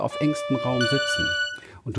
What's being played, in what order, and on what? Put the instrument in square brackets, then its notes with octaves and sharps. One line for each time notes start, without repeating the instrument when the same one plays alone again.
[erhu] D5
[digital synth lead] F#6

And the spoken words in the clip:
auf engstem Raum sitzen. Und